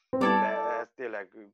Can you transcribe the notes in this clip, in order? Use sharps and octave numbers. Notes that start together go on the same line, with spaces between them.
C4
G3 B3 E4 A4 D5